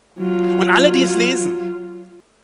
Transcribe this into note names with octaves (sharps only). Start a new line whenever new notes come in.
F#3 F4